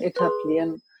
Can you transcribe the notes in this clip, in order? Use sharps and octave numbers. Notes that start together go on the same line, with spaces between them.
G#4 B4 C6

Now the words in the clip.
etablieren.